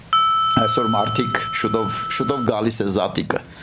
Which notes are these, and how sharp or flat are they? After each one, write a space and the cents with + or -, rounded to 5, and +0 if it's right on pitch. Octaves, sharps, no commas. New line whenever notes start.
E6 -5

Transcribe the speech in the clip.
այսօր մարդիկ շուտով շուտով գալիս է զատիկը